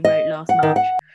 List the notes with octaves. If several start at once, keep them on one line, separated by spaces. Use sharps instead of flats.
D#5
F#5
D#3
F#5